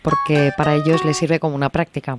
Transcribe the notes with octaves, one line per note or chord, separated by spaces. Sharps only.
G#5 C#6
D5 G5
D#5
F#4 G4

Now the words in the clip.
Porque para ellos les sirve como una práctica.